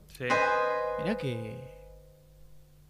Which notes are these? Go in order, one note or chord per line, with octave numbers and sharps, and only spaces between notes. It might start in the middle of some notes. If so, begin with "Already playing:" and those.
B4 C5 D#5 G#5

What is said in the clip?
Sí. mirá que